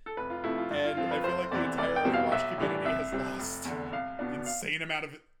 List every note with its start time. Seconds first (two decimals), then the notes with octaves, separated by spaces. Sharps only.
0.06 A4
0.17 F1 B4
0.30 F4
0.44 F2 C3 F3 A3 E4
0.58 F4
0.71 G2
0.85 F4
0.97 F3 C4 F4
1.11 B4
1.24 F1 C5
1.51 E2 C3 E3 D5
1.77 F1 D5
1.96 G5
2.05 E2 B2 G3 C4
2.14 F5
2.31 B1 E5
2.58 A2 E3 G3 D4
2.85 C2 E5
3.12 C3 G3 C4
3.39 F1
3.65 E2 D3
3.92 C2 F5
4.19 B2 B3 D4
4.46 F5